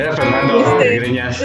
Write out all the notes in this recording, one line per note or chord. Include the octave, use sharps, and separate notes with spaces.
E3 F3 C#4
D#2 A#2 D3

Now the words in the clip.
Era Fernando, este, el Greñas.